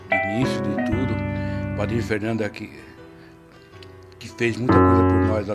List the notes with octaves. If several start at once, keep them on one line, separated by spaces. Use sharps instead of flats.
E5 G5
C3 G#3 E4 F#4 C#5
B3 D#5
C#2 G2 B2 D4
F#2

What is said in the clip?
de início de tudo. O Padrinho Fernando é que, que fez muita coisa por nós lá